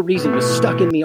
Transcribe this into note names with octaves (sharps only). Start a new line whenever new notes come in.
A2 B3
A3
B2 B3
E3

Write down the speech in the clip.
reason, was stuck in me